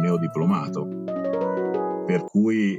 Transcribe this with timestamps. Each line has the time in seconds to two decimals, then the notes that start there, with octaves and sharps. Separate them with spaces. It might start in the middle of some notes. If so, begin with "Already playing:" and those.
Already playing: E5
0.17 A#2
0.43 C#4
0.67 F#3
0.92 E4
1.08 D#5
1.16 C#4
1.24 C#5
1.33 A#4
1.41 F#3 B4
1.57 F#4
1.65 E4
1.74 G#4
1.91 E4